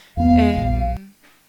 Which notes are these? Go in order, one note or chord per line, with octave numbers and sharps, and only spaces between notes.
E2 B3 F5
A#1